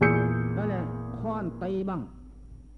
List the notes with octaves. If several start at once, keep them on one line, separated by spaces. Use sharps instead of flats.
E2 A#2 G#4 E6 G6 C#7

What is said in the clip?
นั่นแหละค้อนตีบ้าง